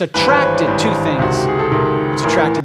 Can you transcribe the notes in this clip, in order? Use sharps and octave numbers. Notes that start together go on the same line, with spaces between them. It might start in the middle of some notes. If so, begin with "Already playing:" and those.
G#1 G2 E3 B4
C5
C#5
D5
G#1 G2 E3 C5
C#2 C3 D#3 F#4
G4
G#4
A4
C#2 C3 D#3 A#4
A1 A2 E3 A#4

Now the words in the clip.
attracted two things it's attracted